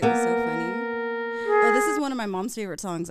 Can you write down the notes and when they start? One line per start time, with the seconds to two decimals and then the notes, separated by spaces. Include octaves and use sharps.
0.02 A#3 B3 A#4
1.45 G#4